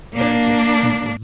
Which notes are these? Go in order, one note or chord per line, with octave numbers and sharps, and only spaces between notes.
A#3 D4